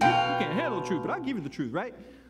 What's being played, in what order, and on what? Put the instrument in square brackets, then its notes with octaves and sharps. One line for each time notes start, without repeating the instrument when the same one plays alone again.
[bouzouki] B2 F4 [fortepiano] G5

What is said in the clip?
You, you can't handle the truth, but I'll give you the truth, right?